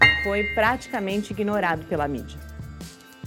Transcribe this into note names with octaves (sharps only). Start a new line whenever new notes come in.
A#6 C7 F7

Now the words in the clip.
foi praticamente ignorado pela mídia.